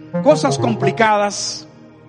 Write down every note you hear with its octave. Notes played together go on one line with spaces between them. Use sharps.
F3
D#3
C#3
A#2
B2
C#3